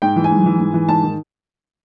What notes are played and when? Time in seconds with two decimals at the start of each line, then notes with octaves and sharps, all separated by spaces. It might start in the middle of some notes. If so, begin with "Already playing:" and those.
0.02 G#2 G5
0.16 E3
0.24 G#5
0.31 G#2
0.46 E3
0.60 G#2
0.74 E3
0.88 G#2 A5
1.03 D#3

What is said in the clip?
Hm.